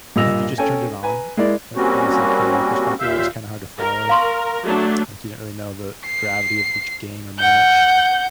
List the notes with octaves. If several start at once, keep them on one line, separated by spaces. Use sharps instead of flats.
G2 A#2 D#5 E6 A#6 F7
C#4 A4 G5 G#5
B4 G#5 A#5
G#3 E4 A#4 D5
G3 A#3 C4 C#4 F#4
D#2 A#2 E5 F5 E6 G6
A#4
F5 C6 C#6
F#3 A3 D4
C7
F#5 G6